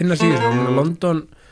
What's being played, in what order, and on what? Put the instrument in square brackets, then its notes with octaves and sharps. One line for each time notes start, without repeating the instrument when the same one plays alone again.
[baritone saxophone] A3
F3
A#3
B2